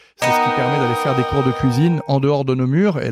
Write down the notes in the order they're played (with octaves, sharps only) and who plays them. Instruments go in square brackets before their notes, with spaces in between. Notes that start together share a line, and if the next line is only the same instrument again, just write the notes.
[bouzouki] B3 D#4 [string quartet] A#4 G5 [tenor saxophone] D#5 [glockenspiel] A#5 C#7 D#7